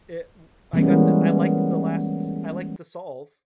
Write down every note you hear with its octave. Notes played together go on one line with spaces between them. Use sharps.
E3 G3 G#3 A#3 B3 C#4